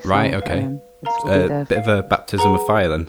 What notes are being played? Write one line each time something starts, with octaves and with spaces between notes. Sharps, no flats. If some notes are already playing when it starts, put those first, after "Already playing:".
Already playing: B4
B4 F5
A#4 F5 A#5
A#4 F5
G#4 B4 F#5 A#5